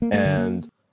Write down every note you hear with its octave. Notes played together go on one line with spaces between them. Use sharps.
A#3
A3
D3
A#3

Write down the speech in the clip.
And